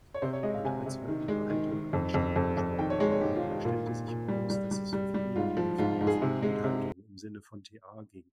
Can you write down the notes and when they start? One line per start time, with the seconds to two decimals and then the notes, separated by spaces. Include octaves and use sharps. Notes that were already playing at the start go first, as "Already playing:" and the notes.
0.14 C#5
0.22 C3 C5
0.33 C#5
0.43 G#3 D#5
0.54 F5
0.64 C3 G#5
0.86 C3
1.08 D#3
1.28 G#3
1.50 D#3
1.71 D#3
1.93 F2
2.14 F2
2.36 F2
2.57 F2
2.79 D#3 G5
2.90 C#5
3.00 G#3 C#5
3.12 C#5
3.21 G#2 G4
3.36 F4
3.43 D#3
3.51 D#4
3.65 A#2 F4
3.86 A#2
4.08 A#2
4.28 G3
4.50 G3
4.71 G3
4.93 G3
5.14 G3
5.36 G#2 F4
5.57 F3
5.78 G#2 F4
6.01 G#2
6.07 G#4
6.22 C3
6.43 G#3
6.64 C3